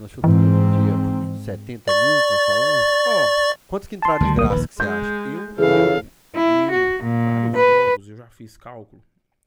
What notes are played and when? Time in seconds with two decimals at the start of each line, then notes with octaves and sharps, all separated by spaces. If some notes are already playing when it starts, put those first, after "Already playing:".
0.24 G#2 E3 C4
1.88 D5 C#6 A6
4.02 A5 C6
4.20 D2 D#3 G3
4.36 B1 A#3 D#6
4.50 A#1 D#2 B4
4.80 G#3 G6
5.58 C#3 E3 G#4 A4 F5
6.33 E4
6.71 F#4
7.02 A#2
7.55 B4